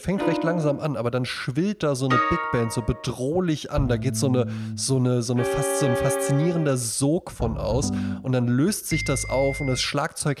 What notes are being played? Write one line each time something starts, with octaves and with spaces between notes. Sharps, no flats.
D4 D#4 F4 B4
D#4 A#4 C#5 D#6
A2
C#4 G4
A1 D2
D1 B1 B2
G2 G3 B3
G#1 C7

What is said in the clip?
fängt recht langsam an, aber dann schwillt da so eine Big Band so bedrohlich an. Da geht so eine, so eine, so eine fast so ein faszinierender Sog von aus und dann löst sich das auf und das Schlagzeug